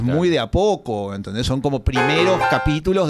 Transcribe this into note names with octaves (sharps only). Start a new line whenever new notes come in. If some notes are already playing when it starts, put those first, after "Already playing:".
F#4 G#4 A4 C5 F#5 G#5
A#2 G#4
C5 G5 A5 F6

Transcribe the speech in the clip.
claro. muy de a poco, ¿entendés? Son como primeros capítulos